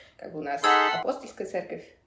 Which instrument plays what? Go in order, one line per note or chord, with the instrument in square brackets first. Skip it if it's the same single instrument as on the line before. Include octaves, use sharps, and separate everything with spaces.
[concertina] D#4 G#4 [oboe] A4 [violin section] F#5 C6 B6 [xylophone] E6 G#6